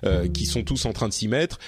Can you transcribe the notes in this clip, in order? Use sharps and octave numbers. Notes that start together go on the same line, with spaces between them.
D2 F3